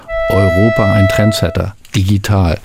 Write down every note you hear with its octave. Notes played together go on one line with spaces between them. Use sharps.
E5